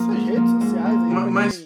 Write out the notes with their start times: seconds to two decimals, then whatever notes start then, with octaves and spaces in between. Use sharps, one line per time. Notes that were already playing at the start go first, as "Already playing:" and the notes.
Already playing: F3 A#3
0.11 G#2
0.36 F3 A#3
0.61 G#2
0.85 F3 A#3
1.11 C3
1.35 C4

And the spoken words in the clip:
suas redes sociais aí. Mas, mas,